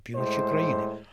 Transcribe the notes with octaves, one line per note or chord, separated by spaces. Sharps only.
A2 G#3 C5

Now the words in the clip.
півночі країни